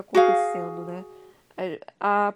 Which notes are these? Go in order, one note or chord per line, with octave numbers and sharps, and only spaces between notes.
F#4 G#4 F5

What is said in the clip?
acontecendo, né? A